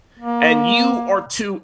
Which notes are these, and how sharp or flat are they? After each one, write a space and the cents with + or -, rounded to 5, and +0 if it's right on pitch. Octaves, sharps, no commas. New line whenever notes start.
A#3 +25